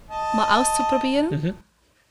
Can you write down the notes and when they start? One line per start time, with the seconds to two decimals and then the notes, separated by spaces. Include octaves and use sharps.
0.09 D#5 A5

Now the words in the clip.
mal auszuprobieren, Mhm.